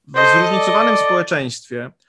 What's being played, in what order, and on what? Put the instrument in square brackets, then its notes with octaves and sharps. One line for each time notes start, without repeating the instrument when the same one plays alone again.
[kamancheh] A4 D#5 [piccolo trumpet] C5
[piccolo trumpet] D5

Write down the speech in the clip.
W zróżnicowanym społeczeństwie